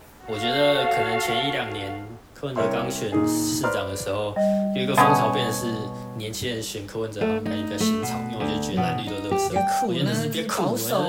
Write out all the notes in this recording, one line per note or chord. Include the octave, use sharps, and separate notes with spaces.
F#4 A4 F5
C2 A#4 C#5 E5 C6
A#2 D#3 D#4 G#4
B4 C5 D5 A#5 C6 F6
G3 D#5
B2 C#4 F#5 G#5 D#6
A3
D#4
A3
B2
D2
B2
D#4
G4
G5